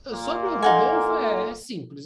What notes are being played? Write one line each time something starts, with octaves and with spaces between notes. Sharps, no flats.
A#2 A#3
D#4 A4 F#5 G#5 C6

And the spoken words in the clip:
sobre o Rodolfo é, é simples.